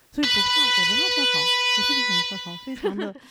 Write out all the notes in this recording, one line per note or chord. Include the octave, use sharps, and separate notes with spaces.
B4 B5